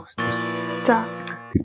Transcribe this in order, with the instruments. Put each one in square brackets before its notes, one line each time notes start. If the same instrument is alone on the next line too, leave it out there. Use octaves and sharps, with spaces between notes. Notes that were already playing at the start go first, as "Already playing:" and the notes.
[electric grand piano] A#2 [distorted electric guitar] F3 [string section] E4 B4 D5 [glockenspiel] C#6 A6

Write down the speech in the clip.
байх хэрэгтэй шүү дээ. За. Тэр